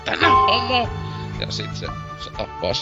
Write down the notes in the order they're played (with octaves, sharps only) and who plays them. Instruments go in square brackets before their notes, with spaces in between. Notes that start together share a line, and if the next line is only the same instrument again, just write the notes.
[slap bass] F#2 [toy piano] G#4 G5 C6
[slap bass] G#1 G#2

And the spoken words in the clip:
tänä homo. Ja sit se, se tappaa